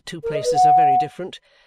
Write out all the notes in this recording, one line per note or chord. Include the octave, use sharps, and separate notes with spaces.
A#4
D#5
B4
F#5